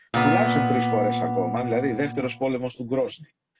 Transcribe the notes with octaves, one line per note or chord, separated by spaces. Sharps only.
A#2 B3